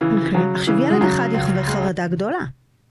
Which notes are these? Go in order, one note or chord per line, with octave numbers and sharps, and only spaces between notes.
C#3 E3
C#3 F#3
C#3 E3
G#3
C#3 F#3
C#2
G#3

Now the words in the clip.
Okay. אוקיי. עכשיו ילד אחד יחווה חרדה גדולה.